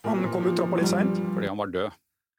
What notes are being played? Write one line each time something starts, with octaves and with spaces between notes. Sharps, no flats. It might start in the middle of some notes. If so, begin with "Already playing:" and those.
A#2 A#3
C4
A#2 A#3
F3
F3
G2 G3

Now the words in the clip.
Han kom ut trappa litt ja, seint. Fordi han var død.